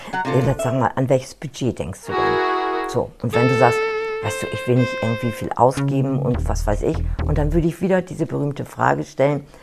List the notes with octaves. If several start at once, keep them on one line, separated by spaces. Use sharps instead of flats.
F#3 F#5 A#5
C3 D4 F4 A4
E5
E4 F#4 G#4 A#4
A4
C5
C5
C#3
D#1
E1
D#1